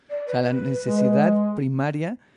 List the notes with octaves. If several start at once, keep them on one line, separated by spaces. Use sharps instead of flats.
D5
B4
G#3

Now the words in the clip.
O sea, la necesidad primaria